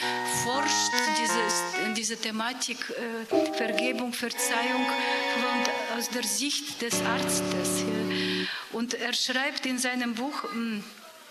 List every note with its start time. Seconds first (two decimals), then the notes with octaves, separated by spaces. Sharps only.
0.02 B2 A#5
0.52 G#2
0.92 B3
1.06 D#4
1.28 F3
1.73 F#4
3.31 D#4 E4 G4 E5
4.34 B3 C#4 G#5 A#5 A6 C#7
6.92 F#3 D4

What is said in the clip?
forscht diese, diese Thematik äh, Vergebung, Verzeihung von, aus der Sicht des Arztes. Und er schreibt in seinem Buch mh, hm,